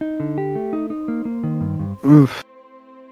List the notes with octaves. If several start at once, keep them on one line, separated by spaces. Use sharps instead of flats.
D#4
D3
G4
A3
D#4
D#4
A#3
A#3
D#3
G2
G2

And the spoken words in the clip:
Ouf,